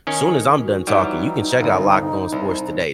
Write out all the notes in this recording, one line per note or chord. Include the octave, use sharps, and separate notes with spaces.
D#3 C#4
F#4
E3 F#3 G3 D#4
G1 C2
C2